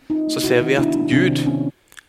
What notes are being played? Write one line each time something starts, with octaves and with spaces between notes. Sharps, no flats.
C4 D#4 F4
A3
C3 E4 F#4
D#3
B3 D4 E4
G#3 D4 E4
C3 C4 D4
D#3
B3 C#4